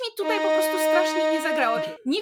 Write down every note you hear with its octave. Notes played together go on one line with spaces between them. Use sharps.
D#4 D#5